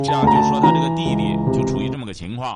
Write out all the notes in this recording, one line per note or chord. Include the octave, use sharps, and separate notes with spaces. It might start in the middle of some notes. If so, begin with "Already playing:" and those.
Already playing: C#3
A5
D2 A#5
A5
E3 A#5
C#2
C3